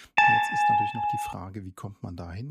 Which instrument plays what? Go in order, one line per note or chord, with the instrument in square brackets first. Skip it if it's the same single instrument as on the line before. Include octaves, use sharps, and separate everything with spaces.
[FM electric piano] G#5 [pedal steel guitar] A5